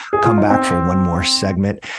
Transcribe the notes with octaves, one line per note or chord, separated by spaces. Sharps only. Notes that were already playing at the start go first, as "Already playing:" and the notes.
G#4
F4
D#4
C4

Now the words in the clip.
Come back for one more segment.